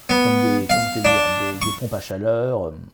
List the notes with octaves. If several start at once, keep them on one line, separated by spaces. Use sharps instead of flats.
B3
F5
D4
C#6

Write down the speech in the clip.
comme des, comment dire, des, pompes à chaleur,